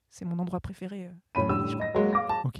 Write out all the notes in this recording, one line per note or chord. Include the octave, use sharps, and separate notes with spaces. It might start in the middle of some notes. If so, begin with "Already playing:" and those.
A2 C#4 B5 D#7
A2 D3 G3 E6
D#5 A#6
F#3 G#3 A#3
F5 D6 A#6
A5